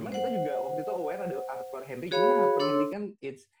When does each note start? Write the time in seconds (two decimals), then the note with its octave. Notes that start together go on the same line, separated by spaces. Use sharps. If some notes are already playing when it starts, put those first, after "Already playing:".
0.12 C5 F#5
2.11 F#4 G#4 C#5 F5 B5
2.60 D4 A4 C#5 C6 E6